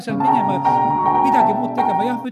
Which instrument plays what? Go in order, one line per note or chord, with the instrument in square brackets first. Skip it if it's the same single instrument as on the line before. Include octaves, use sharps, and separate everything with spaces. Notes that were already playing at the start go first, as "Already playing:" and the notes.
[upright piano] C#3
A5
E1 G5 A#5
C#3
E1 G5 A#5
D2
A#5
C#6
D2 G5 A#5
G5 A#5
E1
A5
E1 E5 G5
E1
E1 G5 A#5
E1